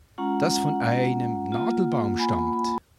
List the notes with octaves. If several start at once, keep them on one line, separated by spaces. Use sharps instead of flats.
G#3 C#4 F4 F#5 A#5
F#5 A#5
A#3 F4
G#5 B5
G#5 B5